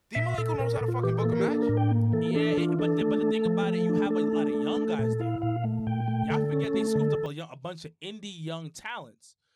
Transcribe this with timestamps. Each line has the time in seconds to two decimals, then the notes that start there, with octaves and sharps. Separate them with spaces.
0.15 A#2 E5
0.38 A#2 A4
0.59 A#2 A#4
0.74 A4
0.81 A#2
0.88 F4
1.03 E3 G4
1.19 A4
1.25 A#3
1.32 A#4
1.40 G4
1.48 D4 A4
1.62 A#4
1.69 A2
1.77 G5
1.91 A#3
2.13 E3 A4
2.35 D4 A4
2.57 E3 F4
2.79 D4 A4
3.00 A3
3.23 A3
3.45 F3
3.67 A3
3.89 D4
4.10 A3 A4
4.33 D4
4.54 A3
4.77 A3
4.99 A#2 A4
5.20 E4 F5
5.42 A#2 F5
5.64 A3
5.87 A#2 G5
6.08 A3
6.30 D3 A4
6.53 C#4
6.74 A3
6.95 D3